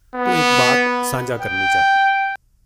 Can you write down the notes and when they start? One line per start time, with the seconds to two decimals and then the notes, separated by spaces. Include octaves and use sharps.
0.15 B3
1.42 G5